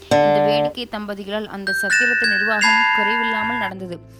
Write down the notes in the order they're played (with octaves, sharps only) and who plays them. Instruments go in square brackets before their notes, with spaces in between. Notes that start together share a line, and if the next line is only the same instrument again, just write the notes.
[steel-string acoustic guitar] D3
[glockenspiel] G6
F#6 A6 A#6 E7
G#6
A5 B5 G#6 C7 F7